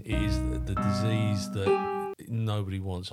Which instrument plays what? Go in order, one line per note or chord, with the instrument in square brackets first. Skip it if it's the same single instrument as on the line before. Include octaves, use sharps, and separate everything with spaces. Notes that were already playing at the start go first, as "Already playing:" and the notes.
[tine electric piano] B1 [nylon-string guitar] D#4
[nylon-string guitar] B2 [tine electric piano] G3 E6
[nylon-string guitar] G4 G#5